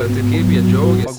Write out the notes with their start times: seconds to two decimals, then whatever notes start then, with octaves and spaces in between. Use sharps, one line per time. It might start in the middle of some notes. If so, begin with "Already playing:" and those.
Already playing: G#2 F#4
0.09 B3
0.24 G#2
0.38 F#3
0.53 F#3
0.68 G#2
0.84 F#4